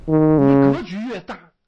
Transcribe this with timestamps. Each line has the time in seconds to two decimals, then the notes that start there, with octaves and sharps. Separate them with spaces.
0.08 D#3
0.38 C#3